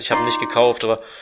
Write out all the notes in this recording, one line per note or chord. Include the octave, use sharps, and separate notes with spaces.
D#4 F4 D5 C6